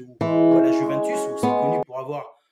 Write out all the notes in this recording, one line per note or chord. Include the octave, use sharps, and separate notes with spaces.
E3 G#3
C#4 F#4
G#3
C#4 F#4
G#3 B3